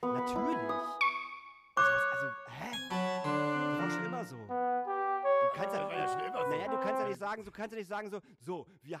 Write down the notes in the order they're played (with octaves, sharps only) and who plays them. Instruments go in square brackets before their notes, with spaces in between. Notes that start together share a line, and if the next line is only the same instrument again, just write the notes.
[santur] B3
B5
E4
G#5
D#6
[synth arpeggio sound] C#6
[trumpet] C#5 [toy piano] D6 [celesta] F#6
[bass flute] C4 [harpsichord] G#5
[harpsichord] F#3 [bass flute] C#5 [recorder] A5 [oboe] B5
[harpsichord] D3 [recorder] D4 [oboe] C6
[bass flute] C4
[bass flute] F3 [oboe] A#4
[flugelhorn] B3
G4
C#5
G3
F#4
B4
C4